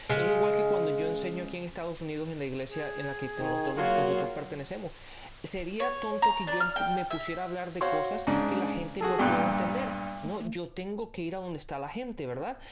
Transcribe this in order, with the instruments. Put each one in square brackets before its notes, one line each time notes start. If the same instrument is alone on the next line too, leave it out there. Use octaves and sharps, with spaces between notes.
[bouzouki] C#3 G#3
[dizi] G#4
[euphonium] D#3
[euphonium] F#3 [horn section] A#3 F4 F#4
[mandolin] C#5
A#5
D4
F6
G5
E5
[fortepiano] F#4 C5 C#5 F5 C6 C#6
G#2 C#3 D4
F#4 G#4 A4
B1 G2 A#2 G5 F#6